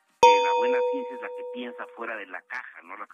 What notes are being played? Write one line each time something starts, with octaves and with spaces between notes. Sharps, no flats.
B4 A#5